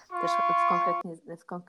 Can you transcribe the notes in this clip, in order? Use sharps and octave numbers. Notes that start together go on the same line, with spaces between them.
F4 C#6